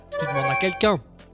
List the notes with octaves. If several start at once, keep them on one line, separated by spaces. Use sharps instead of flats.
D5
B4
G5
C#5
G5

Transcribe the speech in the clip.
tu demandes à quelqu'un.